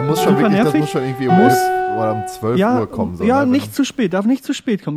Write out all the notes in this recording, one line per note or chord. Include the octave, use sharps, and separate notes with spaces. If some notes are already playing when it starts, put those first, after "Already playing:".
Already playing: A4
F#4
G4
F#4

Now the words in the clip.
muss schon wirklich, das nervig. muss schon irgendwie um Muss- 11 oder um 12 ja, Uhr kommen. So, ja, ne? nicht zu spät, darf nicht zu spät kommen.